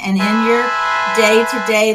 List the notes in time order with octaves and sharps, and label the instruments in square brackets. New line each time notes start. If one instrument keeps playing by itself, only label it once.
[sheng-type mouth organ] B4 E5 G#5 A5 B5 C6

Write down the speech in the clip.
and in your day to day